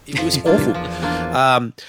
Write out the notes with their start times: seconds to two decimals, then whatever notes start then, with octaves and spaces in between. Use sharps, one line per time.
0.18 F2 F3
0.46 G2 A#3 D4 F4
0.74 E2 F3
1.02 A#3 D4 F4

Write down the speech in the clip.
It was awful. um,